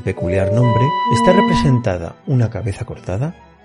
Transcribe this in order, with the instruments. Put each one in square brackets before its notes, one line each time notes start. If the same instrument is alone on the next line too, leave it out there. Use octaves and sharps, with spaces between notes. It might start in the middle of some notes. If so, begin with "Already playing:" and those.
[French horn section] F#3 G#4 D5
[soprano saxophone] B5
[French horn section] A#3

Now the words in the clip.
peculiar nombre, está representada una cabeza cortada,